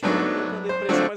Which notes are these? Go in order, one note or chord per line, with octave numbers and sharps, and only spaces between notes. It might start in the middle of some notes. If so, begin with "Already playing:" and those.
G#2 F#3 A3 B3 D4
C5
D3 F#3 A3 C4 D4 F4